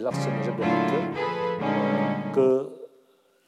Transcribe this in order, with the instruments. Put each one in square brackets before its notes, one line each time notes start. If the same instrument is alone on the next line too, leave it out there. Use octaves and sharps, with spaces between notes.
[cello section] C#3 F3 G3
A#2 D3 F#3 A3 E4 F4
F3 G#4 A4 B4
A#2 D3 G3 G#3 C#4 D#4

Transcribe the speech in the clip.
l'action de de Hecke euh, que